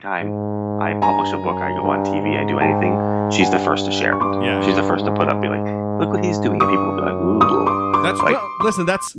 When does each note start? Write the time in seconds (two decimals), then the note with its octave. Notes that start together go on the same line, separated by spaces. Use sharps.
0.22 G#2
1.02 G2 G#5 A#5
1.42 F#2
1.81 G2
2.22 G#2
2.61 G#2 G5 A5
3.41 G2 F#5 G#5
4.12 C#6
4.20 G2 C6 D6
5.01 G#2
6.60 G2 C#6 D#6
7.00 F#2
7.40 G2 C#6 D#6
7.66 C6 D6
7.94 C6 D6
8.19 C6 D6
8.60 C6 D6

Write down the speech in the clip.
time i publish a book i go on tv i do anything she's the first to share it Yeah, she's yeah, the first to put up be like look what he's doing and people will be like ooh That's like- well, listen. That's